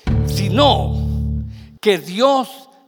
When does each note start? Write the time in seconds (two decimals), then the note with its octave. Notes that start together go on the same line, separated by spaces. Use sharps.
0.07 D2 A2